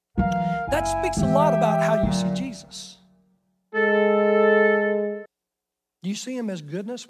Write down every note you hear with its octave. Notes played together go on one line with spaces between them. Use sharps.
E3 F#3 A#4 F5
F#1 E4 G#5
E3 G#3 G4 E5 G5
A#2 D3 F#3
G#3 A4